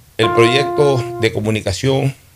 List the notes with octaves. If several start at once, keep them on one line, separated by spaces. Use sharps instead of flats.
F4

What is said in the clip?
el proyecto de comunicación,